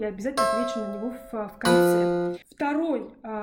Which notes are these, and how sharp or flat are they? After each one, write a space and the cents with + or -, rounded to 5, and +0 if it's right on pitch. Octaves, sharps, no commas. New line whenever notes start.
C5 +40 E5 +5
F3 +0 B4 -5 B5 +0